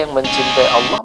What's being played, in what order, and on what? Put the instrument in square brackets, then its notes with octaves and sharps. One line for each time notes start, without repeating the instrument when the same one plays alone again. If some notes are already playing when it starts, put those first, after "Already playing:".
[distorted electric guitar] C#4 D#5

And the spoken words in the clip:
yang mencintai Allah